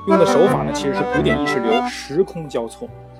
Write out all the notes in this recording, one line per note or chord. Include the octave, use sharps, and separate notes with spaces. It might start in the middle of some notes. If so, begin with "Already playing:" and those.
G3 E4
B3 C4
D2 C4
D3
D4
G3
B3 B4
D2 C5
D3 E5
G3 E5
B3
F5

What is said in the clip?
用的手法呢，其实是古典意识流，时空交错，